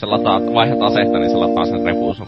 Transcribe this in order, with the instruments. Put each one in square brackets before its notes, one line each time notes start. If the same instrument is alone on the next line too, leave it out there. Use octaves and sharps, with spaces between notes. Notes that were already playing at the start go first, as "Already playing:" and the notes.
[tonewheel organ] A#3 D4 F4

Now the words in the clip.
sä lataat, vaihdat asetta, niin se lataa sen repuusun,